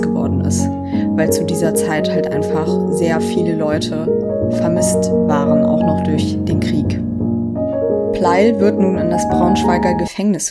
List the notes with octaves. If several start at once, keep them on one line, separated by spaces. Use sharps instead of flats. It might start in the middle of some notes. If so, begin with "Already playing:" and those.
Already playing: F#2 A#3 G#4
F#1
C#4
G#2
C#5
G#3 A#4
G#4
G#3
A#4
F#3 D#5
A#4
F#2 G#4
A#4
F#3 G#4
G#4
A#4
A#3
G#4
G#3
A#1
G#3 A#4
D#5
C#5
A#1
D#5
F#2 D#5
A#4
A#3 A#4
C#5
A#3 D#5
F#1 G#5
G#2
A#1
A#1
A#1
C#4 D#5
C#5
A#4
G#3 G#4
A#4
C#4 A#4
A#4
C#5
G#2 A#4
G#4
D#2 D#5
G#5
D#2 F#5
G#5
G#3 A#5
G#5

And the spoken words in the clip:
geworden ist. Weil zu dieser Zeit halt einfach sehr viele Leute vermisst waren, auch noch durch den Krieg. Pleil wird nun in das Braunschweiger Gefängnis